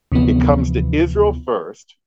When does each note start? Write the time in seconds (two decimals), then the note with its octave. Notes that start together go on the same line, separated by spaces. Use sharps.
0.12 D2 C3 E3 F3 B3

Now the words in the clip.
it comes to Israel first,